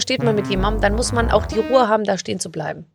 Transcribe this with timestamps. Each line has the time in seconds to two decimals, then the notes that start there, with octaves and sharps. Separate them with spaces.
0.18 C#3
0.35 C3
0.55 G1
0.89 A#1
1.02 G#2
1.18 B1
1.34 E2
1.52 D#4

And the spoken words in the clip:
steht man mit jemandem, dann muss man auch die Ruhe haben, da stehen zu bleiben.